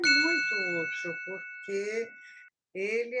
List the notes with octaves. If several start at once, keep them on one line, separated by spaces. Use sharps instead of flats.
F#6 C#7 E7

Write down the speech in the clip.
muito útil, porque ele